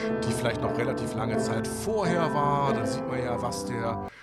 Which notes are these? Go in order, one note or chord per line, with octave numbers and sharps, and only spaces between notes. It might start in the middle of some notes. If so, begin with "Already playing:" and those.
Already playing: E2 A3
E1
E1
D3
D2 A3
E3
E1
C3
A2 A3
A1
A1
G3
C3 A3
G3
C2
E3
A3
E3 C4
E2
E2
G3
G2
G3
G1